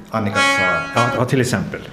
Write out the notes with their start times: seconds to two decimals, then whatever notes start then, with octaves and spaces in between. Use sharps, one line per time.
0.34 C#4
0.96 C#4